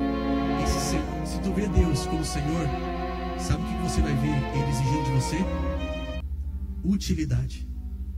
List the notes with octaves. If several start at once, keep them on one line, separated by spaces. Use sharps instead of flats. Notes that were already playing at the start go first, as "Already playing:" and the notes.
Already playing: C#3 F3 A3 C#4 F4
F#4
D#3 F#3 C4 D#4 F4
F#4
F3 C4 F4
F#4
A2 A3 C4 F4 F#4
A4
A#4
C#3 F3 C4 D#4 A#4
C#5
D#5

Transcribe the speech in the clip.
esse Senhor, se tu vê Deus como Senhor, sabe o que você vai ver Ele exigindo de você? Utilidade.